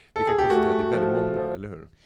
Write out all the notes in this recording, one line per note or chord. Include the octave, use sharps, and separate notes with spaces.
A4
G#4
G4
A3 F#4
F3
F3